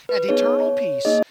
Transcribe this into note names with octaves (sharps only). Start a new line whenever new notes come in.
B4
B3 D#4 G#4 C#5
A#3 D#4 G#4 D#5